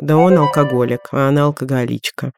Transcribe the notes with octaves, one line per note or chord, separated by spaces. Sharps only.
F#5
C5
B5
D5